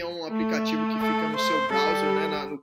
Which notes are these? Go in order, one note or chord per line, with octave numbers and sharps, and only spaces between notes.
A3
A4
C5
G3 A4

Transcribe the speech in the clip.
é um aplicativo que fica no seu browser, né, na, no